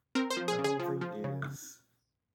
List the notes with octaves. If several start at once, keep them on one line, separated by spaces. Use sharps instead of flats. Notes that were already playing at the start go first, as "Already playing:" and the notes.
C4 A#4
C5
F3
G#4
C#3
G#4
F3
F3
C#3